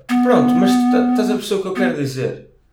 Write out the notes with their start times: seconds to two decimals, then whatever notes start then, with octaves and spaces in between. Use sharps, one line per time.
0.09 B3
1.76 B3